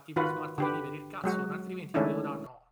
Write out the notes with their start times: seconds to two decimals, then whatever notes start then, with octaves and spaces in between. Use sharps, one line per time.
0.16 D#3 F4 F#4 B4
0.58 D3 G4 B4
1.24 F#3 G#3 F#4
1.94 D#3 G#3 A3 C#4 D4 E4